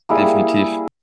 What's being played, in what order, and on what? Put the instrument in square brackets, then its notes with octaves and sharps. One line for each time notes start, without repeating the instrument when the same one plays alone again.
[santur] G3 A#3 E4 G#4